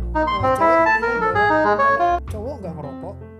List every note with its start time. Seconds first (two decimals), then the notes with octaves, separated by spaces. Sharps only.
0.15 D#4
0.27 C6
0.43 C4
0.60 E4
0.86 A5
1.02 A#4
1.21 A4
1.35 G#4
1.50 D#4
1.64 G#3
1.79 C#5
1.99 F4